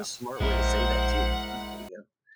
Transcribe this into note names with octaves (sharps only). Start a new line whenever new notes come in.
A#1 G#3 E4 A#4 C5 F#5